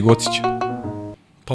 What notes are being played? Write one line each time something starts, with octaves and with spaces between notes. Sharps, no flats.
D#4
A#2
F4
A#2
F#4
A#2 F#4
B2
A#2
G#2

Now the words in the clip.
Gocića? Pa